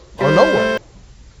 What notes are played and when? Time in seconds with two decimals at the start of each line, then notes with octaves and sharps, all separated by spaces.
0.21 G3 C5
0.55 A3